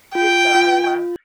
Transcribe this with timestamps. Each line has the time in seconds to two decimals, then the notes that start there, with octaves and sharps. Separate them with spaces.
0.15 F4 G5
0.55 F4